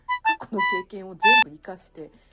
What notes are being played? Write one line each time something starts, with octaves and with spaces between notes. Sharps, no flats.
B5
A5
B5
A5